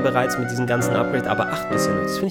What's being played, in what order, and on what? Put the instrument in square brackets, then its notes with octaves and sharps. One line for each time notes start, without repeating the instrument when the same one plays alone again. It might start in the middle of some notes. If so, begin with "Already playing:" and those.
Already playing: [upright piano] F#3 B3 D4 [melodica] D#5
[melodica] F#5
F5
F#5
F#5
F#5
[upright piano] B2 F#3 B3 D4 [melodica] F5
[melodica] F5
F5
F#5
F#5
E5
[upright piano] D#3 G3 C4 [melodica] D#5